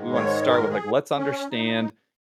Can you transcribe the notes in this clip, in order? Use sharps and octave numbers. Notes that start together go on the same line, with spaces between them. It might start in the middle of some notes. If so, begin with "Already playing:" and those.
Already playing: G#2 D#3 G#3
C#5
A#4
G#4
C#4
D#4